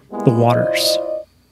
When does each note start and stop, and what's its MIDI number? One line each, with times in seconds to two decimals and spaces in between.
0.11 0.41 55
0.11 0.41 56
0.11 0.41 58
0.11 0.41 59
0.11 0.41 64
0.11 0.41 66
0.46 1.21 64
0.46 1.21 65
0.46 1.21 72
0.46 1.21 74
0.46 1.21 75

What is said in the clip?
the waters.